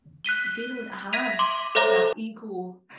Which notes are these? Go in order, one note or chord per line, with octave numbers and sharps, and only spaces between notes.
F#6 B6 D#7 G7
E5 G#6 B6 D#7 F7
C6 D6
A4 C5 C#5 E5 A#5